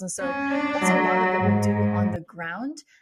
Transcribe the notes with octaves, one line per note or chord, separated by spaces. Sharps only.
C#4
D4
F#3
G#2